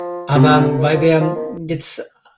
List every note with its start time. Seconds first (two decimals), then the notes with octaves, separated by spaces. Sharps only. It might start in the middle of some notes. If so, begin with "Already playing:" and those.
Already playing: F3
0.35 C3
0.43 D#3
0.50 D3
0.64 D3
0.78 D#3
0.93 F3
1.21 F3
1.35 D#3